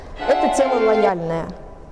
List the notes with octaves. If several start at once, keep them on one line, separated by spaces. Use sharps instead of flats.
D4 F4 G#4 E5 F#5
C4 F4 A4 F5 G5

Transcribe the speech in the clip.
это тело лояльное.